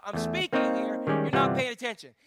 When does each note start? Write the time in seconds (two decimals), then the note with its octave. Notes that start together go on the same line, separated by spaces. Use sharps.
0.13 E2 A3
0.53 A#3 C4 D#4 C#5 D#5 F5
1.07 D#3 G3 G#3 C#4 D5
1.33 G1 C3 E3 G3 F4 F#5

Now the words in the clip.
I'm speaking here. You're not paying attention.